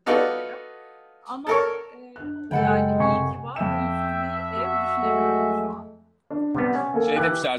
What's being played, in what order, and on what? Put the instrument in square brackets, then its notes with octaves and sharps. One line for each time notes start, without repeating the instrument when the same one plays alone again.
[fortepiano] B3 D#4 F4 F#4 A4 D5
A4 A#4 C#5
[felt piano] D4 F#6
[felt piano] F#1 G3 B5 [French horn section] G#3 [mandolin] A4 F#5 G5
[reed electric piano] C3 G#5 C#6
[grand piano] F2 E7 [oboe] E5 [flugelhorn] G5
[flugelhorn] F#4
[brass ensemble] F#3 G#3 A3
[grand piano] D4
[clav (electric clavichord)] C3 G3 B3 [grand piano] F#5
[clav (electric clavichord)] C#4
[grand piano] A#3 A4 G#5
[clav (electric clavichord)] E3 G4 [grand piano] F#6